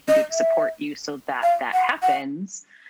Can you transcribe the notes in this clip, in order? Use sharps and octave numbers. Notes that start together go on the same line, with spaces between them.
D#5
E5
F5
F#5
F#5